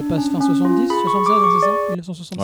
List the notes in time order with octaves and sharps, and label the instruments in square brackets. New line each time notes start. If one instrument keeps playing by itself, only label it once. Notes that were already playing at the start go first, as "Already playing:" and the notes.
Already playing: [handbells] D4
C#4
C#4
F4
G#4 B5
C#6
G#4
D6
G#4
C#6
G#4 D5